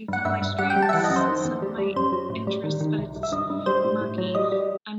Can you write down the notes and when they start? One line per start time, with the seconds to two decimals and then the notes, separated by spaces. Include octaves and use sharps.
0.08 G2 F#5
0.25 G2 E5
0.42 G2
0.58 G3 F#5
0.70 G5
0.76 G3
0.82 A5
0.89 E5
0.93 E3 F#5
1.04 D#5
1.10 F#2
1.16 C5
1.28 D#3
1.45 E2
1.62 G3
1.78 G3
1.96 F#2 C5
2.12 F#3
2.30 A2
2.47 G3
2.64 D#3
2.81 D#3
2.98 C2
3.16 C2
3.23 E5
3.32 G2 D#5
3.50 G2
3.66 G3 C5
3.84 A2
4.01 A2
4.18 F#3
4.35 G3 D#5
4.52 G3